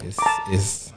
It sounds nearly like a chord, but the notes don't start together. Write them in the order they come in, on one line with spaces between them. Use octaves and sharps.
D6 A#5 A5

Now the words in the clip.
it's, it's,